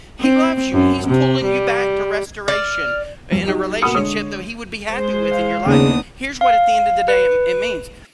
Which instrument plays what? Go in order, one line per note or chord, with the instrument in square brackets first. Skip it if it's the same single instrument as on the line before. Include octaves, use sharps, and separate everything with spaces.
[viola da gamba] C4
F#2
C3
G3
[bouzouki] D5 [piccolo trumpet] F6
[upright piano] D#1 F2
F#3 D#4 G4
B2 A#3 F#5 B5 D#6 C#7
D3 G#3 C#5 D#6
[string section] G#3 C5
[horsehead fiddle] F5
[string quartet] D#2 D4 D#6 [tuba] C#3 [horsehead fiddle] B3 D#4
[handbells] F5
B4